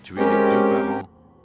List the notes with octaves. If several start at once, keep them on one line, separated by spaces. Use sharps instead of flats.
G#3 C4 C#4 G4 A#4